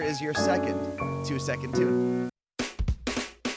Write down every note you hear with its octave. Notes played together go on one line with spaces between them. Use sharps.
G#5
F#2 A3 D4 G#5 D#6 G#6
F#1 C#6 D7
B2 F#3